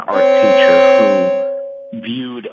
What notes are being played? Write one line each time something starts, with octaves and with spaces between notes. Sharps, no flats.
C4 C#5